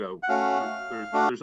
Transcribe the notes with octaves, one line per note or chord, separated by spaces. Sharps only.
F#5
A3 C#4 F#4 F5
A3 D4 F#4